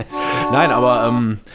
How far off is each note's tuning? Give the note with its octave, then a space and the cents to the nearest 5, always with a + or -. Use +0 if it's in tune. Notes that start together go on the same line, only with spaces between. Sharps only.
D4 +0 F#4 +0